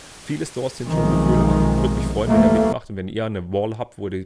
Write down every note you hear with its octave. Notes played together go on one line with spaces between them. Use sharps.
B1 C3 D#3 F3 G#3
D2 E3 G3 A3 A#3